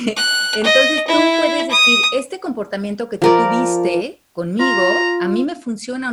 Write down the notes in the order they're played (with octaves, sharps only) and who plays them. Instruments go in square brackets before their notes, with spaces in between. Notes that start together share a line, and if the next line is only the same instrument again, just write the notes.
[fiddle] F#6
D#5
E4
D#6
[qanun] F3 A#4 D5
[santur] F4 [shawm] A#5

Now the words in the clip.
Entonces tú puedes decir, este comportamiento que tú tuviste conmigo, a mí me funciona o